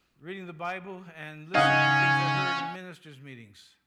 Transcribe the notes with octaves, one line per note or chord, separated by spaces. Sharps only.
C#3 C#4 D#4 D#5 F5 F#5 G#5